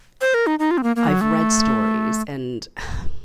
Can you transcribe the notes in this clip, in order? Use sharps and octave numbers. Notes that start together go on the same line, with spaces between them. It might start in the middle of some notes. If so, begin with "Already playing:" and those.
C5
A#4
D#4
D#4
F4
C4
A#3
A#3
F#3
A3